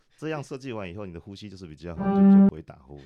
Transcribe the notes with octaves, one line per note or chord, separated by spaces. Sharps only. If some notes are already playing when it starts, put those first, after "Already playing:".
G3